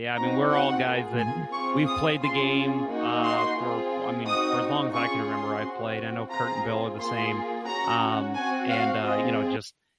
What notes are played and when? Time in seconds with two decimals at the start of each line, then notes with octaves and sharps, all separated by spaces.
0.16 C4 D#4 F#4 A#5
0.50 F#5
0.84 A#3 F4 G#4
1.19 G#5
1.52 C4 F4 G#4 C#6
1.87 D#6
2.21 C#4 F4 G#4 C6
2.90 A#3 D#4 F#4
3.23 C6
3.58 C4 F4 G#4
4.25 C4 D#4 F#4 D#6
4.94 C#4 F4 G#4 C#6
5.28 C6
5.62 C4 F#4
6.30 C4 F4 G#4 A#5
6.99 A#3 F4 G#4 C6
7.67 C#4 F#4 A#5
8.35 C4 F#4 G#5
8.70 F5
9.03 C4 F4 G#4 D#5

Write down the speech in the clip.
Yeah, I mean, we're all guys that we've played the game uh, for. I mean, for as long as I can remember, I've played. I know Kurt and Bill are the same, um, and uh, you know, just